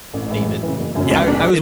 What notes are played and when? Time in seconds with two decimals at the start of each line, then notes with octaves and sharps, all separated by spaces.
0.14 A1
0.30 A2 E3 G#3
0.46 F#2
0.63 C#3 E3
0.79 F#1
0.95 F#2 D3 F#3 C#4
1.10 C#2
1.27 B2 G#3 D4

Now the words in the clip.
name it. yeah I, I was.